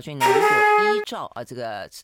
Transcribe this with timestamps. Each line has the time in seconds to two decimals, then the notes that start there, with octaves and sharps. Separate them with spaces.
0.21 A#5
0.27 G4
0.33 A4
0.40 G#4